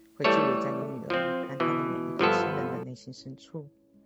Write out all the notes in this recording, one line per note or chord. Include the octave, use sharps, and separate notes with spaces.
E3 G3 A3 A4 C#5
F3 C4
B2 E3
G1 F3 B3 A4